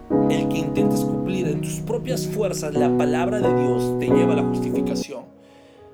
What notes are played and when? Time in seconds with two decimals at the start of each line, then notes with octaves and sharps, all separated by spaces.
0.10 C#3 G#3 B3 D#4
0.76 C#3 G#3 B3 D#4
1.42 D#3 F#3 D#4 F#4
2.08 D#3 F#3 D#4 F#4
2.75 B2 B3 F#4 B4
3.41 B2 B3 F#4 B4
4.08 B2 F#3 C#4 G#4 B4
4.73 B2 F#3 C#4 G#4 B4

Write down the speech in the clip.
el que intentes cumplir en tus propias fuerzas la palabra de Dios te lleva a la justificación.